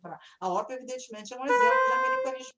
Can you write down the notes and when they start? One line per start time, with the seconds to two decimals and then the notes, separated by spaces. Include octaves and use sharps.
1.49 B4
1.60 B4
1.70 C5